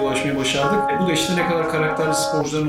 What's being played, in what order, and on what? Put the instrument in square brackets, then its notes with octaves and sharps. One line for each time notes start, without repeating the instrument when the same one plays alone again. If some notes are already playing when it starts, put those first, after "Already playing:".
Already playing: [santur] D#4 G#4
C#4
C4
A3
C4
C#4
D#4
C#4